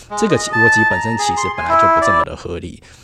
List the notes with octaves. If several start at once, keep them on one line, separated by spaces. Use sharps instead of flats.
G#3
D#5
A5
A#5
G#4
C6
G#5
E4
D5